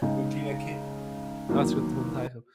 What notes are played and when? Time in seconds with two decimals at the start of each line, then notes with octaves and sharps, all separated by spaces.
0.02 C#3 G#3 D#4
1.49 E2 D#3 F#3 A#3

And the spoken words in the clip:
mit einem kleinen Kind, Ah, es ist gerade der Hund heimgekommen.